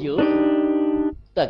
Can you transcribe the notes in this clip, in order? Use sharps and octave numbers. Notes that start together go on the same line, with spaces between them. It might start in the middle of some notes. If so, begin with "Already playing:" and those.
D4 D#4 G4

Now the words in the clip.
dưỡng từ